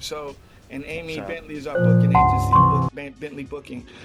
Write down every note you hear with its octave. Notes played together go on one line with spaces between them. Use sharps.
A#2 F3 C5
C#2 G2 F#5 A5 C6
C3 E3 C6 C#6